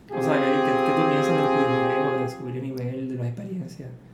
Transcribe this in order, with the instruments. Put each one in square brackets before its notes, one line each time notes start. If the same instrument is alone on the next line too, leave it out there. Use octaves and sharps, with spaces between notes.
[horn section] C4 F4 G4 G#4